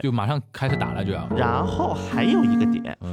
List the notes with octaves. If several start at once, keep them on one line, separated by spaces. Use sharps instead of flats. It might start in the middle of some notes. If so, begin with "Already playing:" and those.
A#1 B6
F#1 A4 A#4
C#3 A#3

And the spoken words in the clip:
就马上开始打了就要。然后还有一个点，嗯。